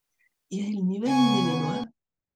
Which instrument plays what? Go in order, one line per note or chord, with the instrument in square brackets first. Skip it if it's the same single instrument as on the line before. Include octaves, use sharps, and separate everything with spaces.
[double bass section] C#3 B3 [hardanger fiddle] G#5 C#6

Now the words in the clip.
Y el nivel individual,